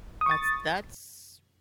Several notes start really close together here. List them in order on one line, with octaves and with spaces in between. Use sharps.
D#6 C#6 A6